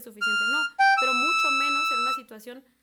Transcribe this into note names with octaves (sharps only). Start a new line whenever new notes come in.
F6
G5
E6